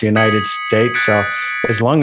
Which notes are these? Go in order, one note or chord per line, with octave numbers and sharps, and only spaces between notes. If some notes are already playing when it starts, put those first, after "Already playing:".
D#6 G#6 B6 C#7 F#7
F#6 G#6 A6 B6 C#7 D7